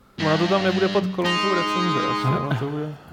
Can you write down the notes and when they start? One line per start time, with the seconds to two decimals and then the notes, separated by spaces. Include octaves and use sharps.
0.19 G2
1.25 G#3 D#4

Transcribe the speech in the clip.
Ono to tam nebude pod kolonkou recenze asi, ono to bude...